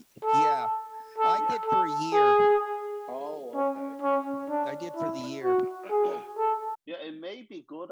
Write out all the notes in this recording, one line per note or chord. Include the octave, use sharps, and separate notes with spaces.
A4
A4
A4
G#4
C#4
C#4
D4
E4
F#4
G#4
A4